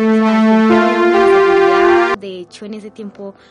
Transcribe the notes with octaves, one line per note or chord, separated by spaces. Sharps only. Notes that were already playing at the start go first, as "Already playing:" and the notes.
Already playing: A3
A3
F4
G4